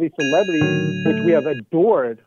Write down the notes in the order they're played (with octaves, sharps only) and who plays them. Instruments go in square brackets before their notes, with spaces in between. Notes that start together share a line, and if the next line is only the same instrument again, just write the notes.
[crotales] G#6 D#7 F7
[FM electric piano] A2 D3 F#3 [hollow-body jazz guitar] D#3
[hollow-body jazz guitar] A3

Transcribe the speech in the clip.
these celebrities, which we have adored